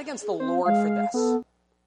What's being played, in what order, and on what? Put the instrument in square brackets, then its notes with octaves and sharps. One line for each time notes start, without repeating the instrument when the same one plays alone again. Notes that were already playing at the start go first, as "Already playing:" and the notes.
[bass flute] G#4
[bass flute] C4 [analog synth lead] C5
[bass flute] G#3 [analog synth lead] F5
[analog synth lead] B3 [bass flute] A4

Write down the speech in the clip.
against the Lord for this.